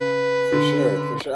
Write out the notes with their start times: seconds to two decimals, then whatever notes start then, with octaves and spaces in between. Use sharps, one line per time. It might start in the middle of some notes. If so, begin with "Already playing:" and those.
Already playing: C#3 B4
0.52 D3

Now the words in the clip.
For sure, for sure.